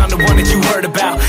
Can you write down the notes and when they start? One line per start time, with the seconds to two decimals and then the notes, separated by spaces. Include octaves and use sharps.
0.19 D3 A#6
0.35 G2
0.49 G3